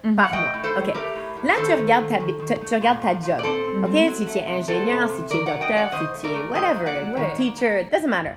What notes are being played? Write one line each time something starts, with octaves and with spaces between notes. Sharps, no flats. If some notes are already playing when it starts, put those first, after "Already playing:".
F#5
A3 D#5 G5
A2
A4 C5
A2
A3 G4 A#4
A2
A2
D#3 A4 C5
D#3
D#3
D#3
D#3
A3
A#2
A#2
A#2
D5
C4 A4 C5
C4
C4
F#3
A3
C3
F#3 A4 C5
C3
C3
D#3 A#4 D5
D5 F#5
F#3
D#5 G5
A3
D5 F#5
D#3 C5 D#5
A3
A#4 D5
A3
F#3 C5 D#5
A#3
D5 F#5
F#3
D#3
A#3
A#3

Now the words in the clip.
par mois. OK? Mhm. Là, tu regardes ta, tu, tu regardes ta job. OK? Si tu es ingénieur, si tu es docteur, si tu es whatever, Ouais. teacher, doesn't matter.